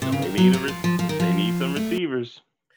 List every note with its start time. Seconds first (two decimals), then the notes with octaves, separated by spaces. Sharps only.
0.02 C3
0.12 C#3
0.22 D#3
0.38 F#3
0.53 F#3
0.68 F3
0.84 F3
0.99 F3
1.09 D#3
1.20 F3
1.76 A3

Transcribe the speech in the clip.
adult. They need a res- they need some receivers.